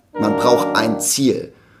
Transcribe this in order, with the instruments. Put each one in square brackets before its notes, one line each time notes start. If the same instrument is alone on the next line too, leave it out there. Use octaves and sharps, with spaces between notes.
[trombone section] F#2 D#3 F#3 A#3 D4 [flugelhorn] A#4